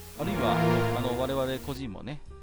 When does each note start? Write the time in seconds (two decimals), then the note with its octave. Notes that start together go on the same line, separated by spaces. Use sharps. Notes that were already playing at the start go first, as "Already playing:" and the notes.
0.13 A2 E3 A#3 F4 A#4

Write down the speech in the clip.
あるいはあの我々個人もね